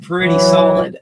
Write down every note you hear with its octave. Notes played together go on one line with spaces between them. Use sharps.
E3 F#3